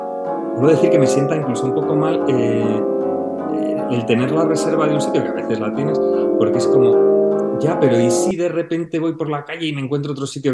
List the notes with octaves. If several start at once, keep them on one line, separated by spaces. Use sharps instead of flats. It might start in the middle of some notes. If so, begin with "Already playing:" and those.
Already playing: F#3 A#3 C#4
E3 A3 C#4 F4
C3 F3 G#3
F#3 A#3 D4 F#4
D3 G3 B3 E4
G2 D3 F3 A#3
G2 E3 G#3
C#3 E3 G3 C4
F#2 C#3 F#3 A3
D#3 G#3 B3
F#3 A3 C#4
G2 D#3 F#3 A3
E3 G#3 C4
F3 A3 C#4 E4
A2 E3 A3
G2 D3 F3
G#2 F3 A3
G2 D#3 G3 A#3
G#2 D#3 G3
E3 A3 C4
A#2 F3 G#3 C#4
D#3 F#3